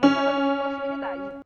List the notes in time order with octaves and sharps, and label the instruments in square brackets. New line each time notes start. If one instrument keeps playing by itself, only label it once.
[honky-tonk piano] C#4